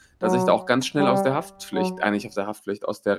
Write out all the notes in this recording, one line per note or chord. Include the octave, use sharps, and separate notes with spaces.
F#3
G3
F#3